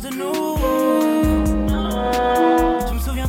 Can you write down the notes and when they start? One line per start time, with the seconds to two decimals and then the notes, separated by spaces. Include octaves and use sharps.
0.15 F#4
0.62 D#4 C5
1.14 G#3
1.94 B3
2.37 E4